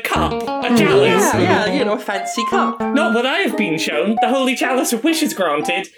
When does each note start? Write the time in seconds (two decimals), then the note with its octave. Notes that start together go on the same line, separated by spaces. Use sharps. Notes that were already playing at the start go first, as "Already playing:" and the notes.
0.16 D#2
0.31 A#3
0.47 C#4
0.62 B3
0.78 D#3
0.92 C3
1.16 B3
1.33 A2
1.54 G3
1.67 F#3
1.80 G#3
2.12 F5
2.36 C6
2.52 A#3 C#6
2.80 A3 G5
2.94 F6
3.50 D4 D#4 G#4 D#5
3.92 F4 A#4 D5
4.17 F#5
4.62 E4 F#4 G4 F5
5.08 F#4 D#5 A#5
5.60 E4 G5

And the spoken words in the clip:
cup, a Mm, chalice. Yeah, yeah, you know, a fancy cup. Not what I have been shown. The Holy Chalice of Wishes granted.